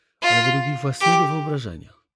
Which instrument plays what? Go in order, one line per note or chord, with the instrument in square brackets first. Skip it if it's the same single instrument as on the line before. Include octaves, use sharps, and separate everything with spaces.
[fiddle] F4
G4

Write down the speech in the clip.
ale według ich własnego wyobrażenia.